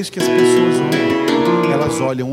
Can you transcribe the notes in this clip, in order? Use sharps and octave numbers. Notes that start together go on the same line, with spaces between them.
B2 E4
B2
B3
G3
C#3 E4
C#3
A#3 D4
F3
E3
E3